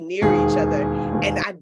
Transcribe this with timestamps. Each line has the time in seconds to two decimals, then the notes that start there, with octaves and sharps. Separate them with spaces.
0.22 E1 D#2 D#3 G#4
1.13 E1 D#2 D#3